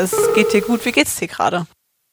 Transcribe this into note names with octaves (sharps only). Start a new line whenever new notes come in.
A4
G#4
A#4
G#4
A4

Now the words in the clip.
Es geht dir gut. Wie geht's dir gerade?